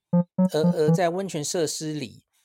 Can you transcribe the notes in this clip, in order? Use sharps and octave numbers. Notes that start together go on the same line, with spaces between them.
F3
F#3
F3
E3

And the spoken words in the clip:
而而在温泉设施里。